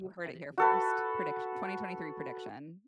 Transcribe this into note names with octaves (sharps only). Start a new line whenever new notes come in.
F#4 A4 B4